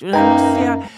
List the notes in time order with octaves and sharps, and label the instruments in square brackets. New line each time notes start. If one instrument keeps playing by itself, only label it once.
[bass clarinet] F#2 [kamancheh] A#3 D#4 [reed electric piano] B4 A#5 [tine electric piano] G5